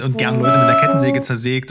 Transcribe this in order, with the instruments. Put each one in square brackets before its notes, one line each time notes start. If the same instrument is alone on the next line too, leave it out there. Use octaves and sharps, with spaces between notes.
[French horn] A3
[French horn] C#4 [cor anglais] E5
[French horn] C#4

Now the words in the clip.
und gern Leute mit der Kettensäge zersägt.